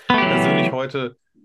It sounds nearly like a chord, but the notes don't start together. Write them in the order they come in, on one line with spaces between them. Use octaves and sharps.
B3 A3 G4 F#3 E3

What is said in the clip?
persönlich heute,